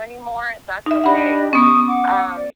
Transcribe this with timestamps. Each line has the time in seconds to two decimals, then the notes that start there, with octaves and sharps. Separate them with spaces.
0.86 D#4 E5
1.04 D4 G4 D#5 F#5 B5
1.53 B3 C#4 C#6 D#6
1.86 F#5 D6
2.34 D5